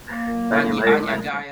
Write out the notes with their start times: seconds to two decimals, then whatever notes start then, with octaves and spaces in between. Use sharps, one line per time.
0.10 A#3
0.27 A#2 F#3
0.82 A#2 F#3 G#3
1.02 G#3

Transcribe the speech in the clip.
panie Pani mają Ania.